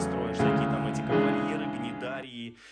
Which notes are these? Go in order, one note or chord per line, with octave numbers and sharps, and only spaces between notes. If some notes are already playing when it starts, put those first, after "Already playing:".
Already playing: E2 C#3 F#3 A3 C#4
D2 C#3 E3 G#3
C#3 E3 G#3 D4 G#4